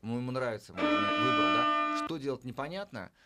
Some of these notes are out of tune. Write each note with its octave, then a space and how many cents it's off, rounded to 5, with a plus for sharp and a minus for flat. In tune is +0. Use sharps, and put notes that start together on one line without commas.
D4 +35 E5 +35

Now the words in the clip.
ему нравится, ему выбрал, да, что делать непонятно,